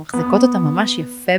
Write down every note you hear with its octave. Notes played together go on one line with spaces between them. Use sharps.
B3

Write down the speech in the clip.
מחזיקות אותה ממש יפה